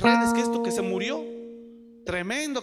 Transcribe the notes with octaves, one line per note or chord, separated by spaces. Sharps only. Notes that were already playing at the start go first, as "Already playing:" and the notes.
A#3 A#4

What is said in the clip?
redes que esto que se murió. Tremendo